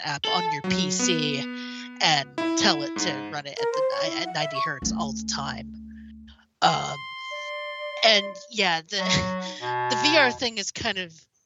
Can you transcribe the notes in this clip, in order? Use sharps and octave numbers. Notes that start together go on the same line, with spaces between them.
A4
F#3
B3
E4
G#2
A#4
C5
C#5
E4
F#5
E5
C#6
D2 C#4
C6
D5
F#3
B2